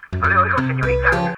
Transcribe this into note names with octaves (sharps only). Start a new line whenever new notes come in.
F#2
F#2
C3
C2 B4
C#3 F3 G4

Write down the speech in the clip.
No le oigo, señorita.